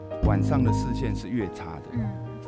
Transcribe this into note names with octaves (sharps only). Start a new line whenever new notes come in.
G#1 C4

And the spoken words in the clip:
晚上的视线是越差的。